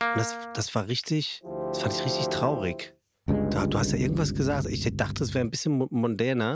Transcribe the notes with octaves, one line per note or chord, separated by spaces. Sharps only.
A#3
D2 F3 E4 G4 C5
G1 C#2 G2 G#3